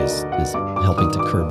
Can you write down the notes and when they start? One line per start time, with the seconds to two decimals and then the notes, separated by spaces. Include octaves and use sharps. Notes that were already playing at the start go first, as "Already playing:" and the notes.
Already playing: D2 D3 F#4 A#4 D5 D#5
0.11 D3
0.32 F#5
0.54 G2 D6
0.76 D6
0.98 D#3 D#6
1.19 D6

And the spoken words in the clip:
is is helping to curb